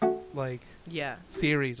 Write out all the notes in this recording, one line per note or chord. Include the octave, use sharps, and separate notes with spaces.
A3 C#4 F#4